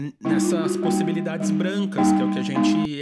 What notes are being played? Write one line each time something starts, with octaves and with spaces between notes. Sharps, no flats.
G3 A#3 D#4 E4
F4
F#4
G3 A#3 D#4 F4
G3 A#3 D#4
G3 A#3 D#4
G#3 B3 D#4